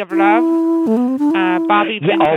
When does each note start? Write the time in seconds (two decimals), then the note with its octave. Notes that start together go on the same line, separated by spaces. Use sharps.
0.11 E4
0.87 A3
0.97 B3
1.08 C4
1.19 D4
1.31 E4
2.10 E4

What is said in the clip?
of Love." Uh, Bobby Yeah. Oh